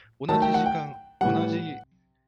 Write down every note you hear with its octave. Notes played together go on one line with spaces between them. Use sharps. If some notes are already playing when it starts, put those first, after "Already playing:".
D#3 F#3 A3 A5
G5
F#5
G5
A2 E3 G3 F#5